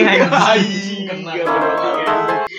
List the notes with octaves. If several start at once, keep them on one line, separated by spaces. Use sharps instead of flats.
A#3 C#4 E4 D#5
C5
C#6
D#6
G#3 A3 E5 F#5
C5 G#5 A5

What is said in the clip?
anjing. Anjing, nggak bodoh kali.